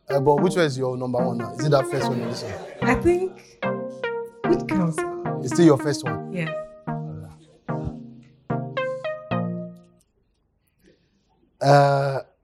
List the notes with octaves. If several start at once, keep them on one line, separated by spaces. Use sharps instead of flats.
G4
D#3 G3 A#3
C3 F3 A#3
F4
D#4
F4
C3 F3 A#3 A#4
C3 G3 A#3 A#4
C3 G3 A#3 C5
A#4
C3 D#3 A#3 G4
D#4
F4
C3 D#3 A#3
D#4
D#4
D#3 A#3 G4
D#5
D#3 A#3
C3 D#3 A#3
C3 D#3 A#3
C5
D#5
A#2 F3 A#3 D#5